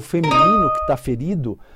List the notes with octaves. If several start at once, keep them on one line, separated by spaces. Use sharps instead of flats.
A#4
D#4
D#5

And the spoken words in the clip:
feminino que está ferido?